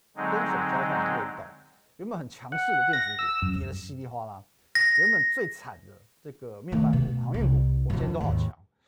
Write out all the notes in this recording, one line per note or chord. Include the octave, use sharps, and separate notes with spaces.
D3 F#3 G#3 C4 D#4
F#5
A#6
E6
F#2
A#6
D#3 A3
B2
C2
F2 D3
D#2 G#2